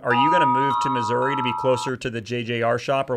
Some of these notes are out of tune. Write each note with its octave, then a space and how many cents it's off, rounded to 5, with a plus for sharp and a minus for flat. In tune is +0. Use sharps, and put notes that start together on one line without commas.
G#5 +0 B5 -45 D#6 +0
C6 +45 E6 +35
A5 +0 E6 +20